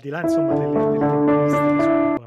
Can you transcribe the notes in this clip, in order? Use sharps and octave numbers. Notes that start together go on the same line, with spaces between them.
E4
D3
A3
D3
D4
D4
E4